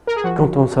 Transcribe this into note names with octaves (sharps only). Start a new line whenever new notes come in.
A#4
G#4
F3 F#4